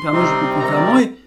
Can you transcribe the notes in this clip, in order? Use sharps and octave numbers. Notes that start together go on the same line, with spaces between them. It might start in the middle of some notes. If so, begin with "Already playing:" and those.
Already playing: C6
C3 G3 C4 D#4
C3 D#3 G3 A#5
D5